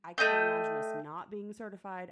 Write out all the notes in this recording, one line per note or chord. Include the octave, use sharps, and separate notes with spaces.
A3 D#5 G5 G6